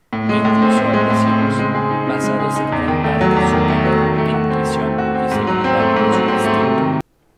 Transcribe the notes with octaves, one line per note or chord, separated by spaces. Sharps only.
A2
G#3
A2
C4
A2
G#3
A2
C4
C#3
G#3
G#4
D#4
C#3
G#3
G#4
D#4
E2
D#3
A3
F#3
E2
D#3
A3
F#3
D#3
A3
F#4
C4
D#3
A3
F#4
C4
G#2
F#3
C4
A3
G#2
F#3
C4
A3
C3
D#3